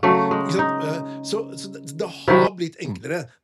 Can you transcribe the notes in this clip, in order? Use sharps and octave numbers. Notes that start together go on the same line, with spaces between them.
C#3 F#3 A3
G#3
D#4
C3 D#3 F#3 E4